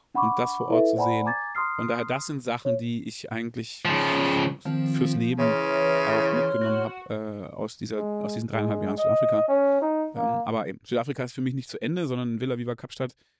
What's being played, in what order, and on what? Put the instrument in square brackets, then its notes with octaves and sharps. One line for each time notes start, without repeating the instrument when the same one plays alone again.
[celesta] D4 F#5 B5 C#6 D6
E4 A4 B4 E5
C5 D5 F#5 G#5 A#5 B5
G#5 A#5 D6 G#6 A6
A#5 C6 D#6 F6 C7
C#5
[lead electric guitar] C#3 F3
[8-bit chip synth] D#3 C4 [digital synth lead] F3
[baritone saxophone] C#3 [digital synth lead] E3 [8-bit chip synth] C#5 C6 F6
[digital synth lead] F#4
[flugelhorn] G#3
G#3
D#5
C#4
D#4
A#3